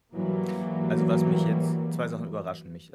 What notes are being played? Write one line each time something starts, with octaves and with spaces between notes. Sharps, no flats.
G#2 E3 F#3 G3 A#3